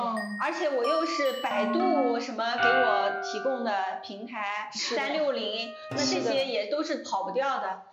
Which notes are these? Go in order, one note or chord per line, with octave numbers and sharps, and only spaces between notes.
A#6
D6
F#7
A#3
C#4
G4 F5 F#5
D#5
C3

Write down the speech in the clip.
而且我又是百度什么给我提供的平台，三六零，那这些也都是跑不掉的。